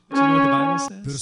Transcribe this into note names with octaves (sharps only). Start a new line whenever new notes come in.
C#4 C#5 G#5